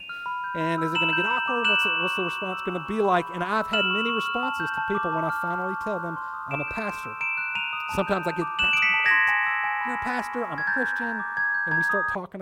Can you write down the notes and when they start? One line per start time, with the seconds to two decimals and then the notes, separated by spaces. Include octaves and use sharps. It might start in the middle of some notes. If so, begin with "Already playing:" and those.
Already playing: D#7 F7
0.09 F6
0.26 B5
0.44 G6
0.61 B5
0.78 E6
0.95 A#5 E7 F#7
1.13 G6
1.30 A#5
1.48 D6
1.65 F#6 E7 F#7
1.82 C#6
2.00 C#6
2.17 F#6
2.34 G6
2.52 E6
2.69 G#5
2.86 C#6
3.05 B5
3.21 G6
3.38 B5
3.56 E6
3.73 F6 E7 F#7
3.91 C#6
4.08 C#6
4.26 F6
4.43 A5
4.60 G6
4.77 A5
4.95 D6
5.13 A5
5.30 F6
5.47 A5
5.65 C#6
5.81 C6
5.99 F#6
6.16 C6
6.34 D#6
6.51 C6 D7 E7
6.68 G6
6.85 C6
7.03 E6
7.21 A#5 D7 E7
7.37 F#6
7.55 A#5 D#7 F7
7.73 D#6
7.89 A5
8.07 G6
8.25 A5
8.42 D6
8.59 F#6 E7 F#7
8.73 D#6 D7
8.82 B6 C#7
8.94 A5
9.06 G#6 A#6
9.11 C6
9.28 G#5
9.46 E6
9.64 G#5
9.81 B5
9.98 F6
10.16 C#6
10.32 C#6
10.50 F6
10.58 G#6
10.67 A#5 G6 A6
10.85 F#6
11.02 A#5
11.19 D6
11.37 A#5 G#6
11.54 G6
11.71 A#5 G#6
11.89 D#6